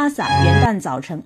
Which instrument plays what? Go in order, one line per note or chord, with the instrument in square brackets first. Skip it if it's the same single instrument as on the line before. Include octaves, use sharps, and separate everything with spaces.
[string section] F#2 C#3 G#5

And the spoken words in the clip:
元旦早晨。